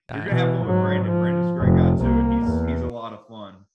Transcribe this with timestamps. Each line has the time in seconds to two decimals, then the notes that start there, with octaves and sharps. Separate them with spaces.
0.27 B2 E3
0.66 G#2 F#3
1.06 F3
1.59 F1
2.01 C2 A#3
2.43 E2